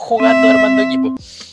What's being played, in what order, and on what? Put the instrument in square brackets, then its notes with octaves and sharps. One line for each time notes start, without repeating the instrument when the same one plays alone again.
[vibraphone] C4 [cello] E5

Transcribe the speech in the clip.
jugando, armando equipo.